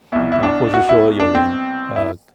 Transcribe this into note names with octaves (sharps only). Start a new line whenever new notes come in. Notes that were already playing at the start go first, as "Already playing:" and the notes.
C2 B2 E4
E4
D4
F#4
E4
D4
C4
E4